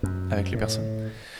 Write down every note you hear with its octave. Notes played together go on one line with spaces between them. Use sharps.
F#2
A2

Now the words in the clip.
avec les personnes.